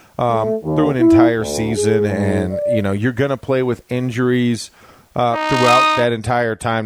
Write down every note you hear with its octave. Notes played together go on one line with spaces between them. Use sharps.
A3
D#2
E4
D2
G#4
G#2
D5
D#4
D#6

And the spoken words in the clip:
um, through an entire season, and you know you're going to play with injuries uh, throughout that entire time.